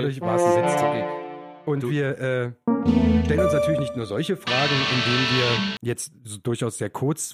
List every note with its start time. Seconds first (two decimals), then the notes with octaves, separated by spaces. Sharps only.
0.22 F3
0.62 D3
2.68 A#3 C#4
2.85 E2 A3 B3
3.38 D5 D6
4.48 G3 A3